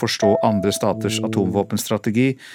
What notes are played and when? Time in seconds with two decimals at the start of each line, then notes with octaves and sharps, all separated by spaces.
0.22 E5
0.93 A2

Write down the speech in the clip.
forstå andre staters atomvåpenstrategi.